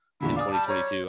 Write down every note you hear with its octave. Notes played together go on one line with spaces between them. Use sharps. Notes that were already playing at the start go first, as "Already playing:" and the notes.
E2 A#2 D3 E4
D5 F5 G#5 D#6
G3 A5
C#5 A#5